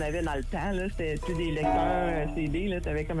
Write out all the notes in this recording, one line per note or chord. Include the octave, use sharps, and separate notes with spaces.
B4
G2 D4 G#4 A#4 C#5 E5 F#5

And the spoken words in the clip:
avait dans le temps, là, c'était, tu sais, des lecteurs euh, CD, là, t'avais comme